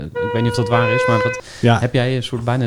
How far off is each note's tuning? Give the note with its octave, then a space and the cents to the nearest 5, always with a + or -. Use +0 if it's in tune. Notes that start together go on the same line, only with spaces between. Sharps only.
B4 -45
B4 +40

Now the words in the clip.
ik weet niet of dat waar is, maar wat, Ja, heb jij een soort bijna